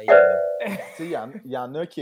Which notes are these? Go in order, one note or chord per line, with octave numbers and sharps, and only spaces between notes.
B4 C5 D5 E5 F#5